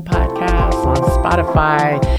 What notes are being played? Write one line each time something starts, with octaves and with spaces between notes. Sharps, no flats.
F3 A3 C4 E4 A4
G4
F3 C4 E4 G4
F3 C4 E4 G4
F4
A3 C4 E4
A3 C4 E4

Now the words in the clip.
Podcasts, on Spotify,